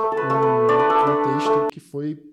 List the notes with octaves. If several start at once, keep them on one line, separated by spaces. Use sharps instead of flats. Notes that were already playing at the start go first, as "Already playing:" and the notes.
Already playing: A3
A4
B4
A3
B4
D4 D5
B4
A4
B4
D4
A3